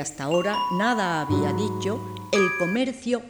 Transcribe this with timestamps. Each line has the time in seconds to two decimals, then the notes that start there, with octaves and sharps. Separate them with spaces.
0.31 C#6 F7
0.54 B5
1.29 G#2 F#3
2.34 D6 D#6 G#6 D7